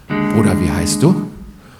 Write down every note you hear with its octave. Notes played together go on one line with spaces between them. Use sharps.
D#2 D3 G#3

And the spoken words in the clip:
Bruder, wie heißt du? Und